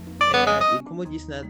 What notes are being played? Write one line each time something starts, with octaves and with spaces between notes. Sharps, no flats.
D5
B3
G#3
D#5